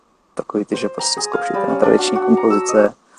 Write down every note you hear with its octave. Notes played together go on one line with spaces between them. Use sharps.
C5
A#5
G#4
F5
G3
C#4
D4
F#4
F#4
A#5
E6
D#5